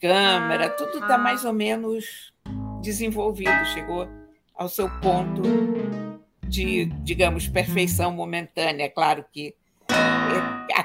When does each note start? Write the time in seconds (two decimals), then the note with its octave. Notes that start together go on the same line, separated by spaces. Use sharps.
0.24 A#3
0.64 D5
1.01 G#3
2.46 G#1
3.45 D#4 G#4 E5
4.79 B1 E6
5.02 D3 E3 G3 B3 E4
5.43 F#3 A3 A#3 A4 A#4
5.75 C3 G#3
5.92 D#4
6.43 B1
6.64 A3
6.79 E3
6.91 D2
7.10 A#1
7.21 D#2
7.39 C2
7.53 A#2
7.68 F3
7.91 F#2
9.89 A1 B3 F#4 D#5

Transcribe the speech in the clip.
câmera, tudo está mais ou menos desenvolvido, chegou ao seu ponto de, digamos, perfeição momentânea. É claro que é, a